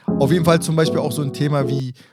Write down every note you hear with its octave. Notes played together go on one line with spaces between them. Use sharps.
F2 C#3 G#3
A2 F#3 B3 F#4 B4
C#3 F3 A3 F4 G#4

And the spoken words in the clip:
auf jeden Fall zum Beispiel auch so ein Thema wie,